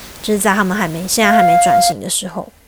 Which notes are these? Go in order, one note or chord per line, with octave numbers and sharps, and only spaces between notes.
F5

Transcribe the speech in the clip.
就是在他们还没现在还没转型的时候。